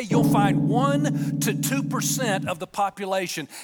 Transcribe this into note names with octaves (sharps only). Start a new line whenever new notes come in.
D3 E3 G#3 B3 C#4 D4